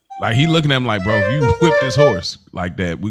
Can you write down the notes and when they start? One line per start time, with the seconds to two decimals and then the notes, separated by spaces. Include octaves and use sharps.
0.10 G5
0.22 E5
0.29 F5
0.97 E5
1.09 D5
1.22 C5
1.39 A#4
1.59 A#4
1.69 D5
1.77 C5
1.96 D5